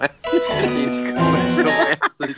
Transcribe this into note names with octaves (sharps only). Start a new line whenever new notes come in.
B4 E5
D2 A3 B5
B2 D#6
A1 F2 C#3 E3 F3 C5
B2 F#3 F#4
A4 C#5 D#5 G#5 A#5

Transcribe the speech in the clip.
essas? Que indicações são essas,